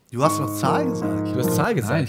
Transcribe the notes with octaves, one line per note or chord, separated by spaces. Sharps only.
G#2 C#6
F3 A#3
G#2
F3 A#3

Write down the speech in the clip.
Du hast noch Zahl gesagt. Du hast Zahl Nein, ich gesagt.